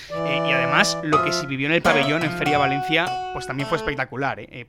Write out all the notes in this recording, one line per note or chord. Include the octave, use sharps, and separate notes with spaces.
E3 D5
F3 F4 E5 D#6
G3 A#3 B3 C#5
E5
F3
F#4
F#4
A3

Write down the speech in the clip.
Eh, y además, lo que se vivió en el pabellón en Feria Valencia, pues también fue espectacular, eh.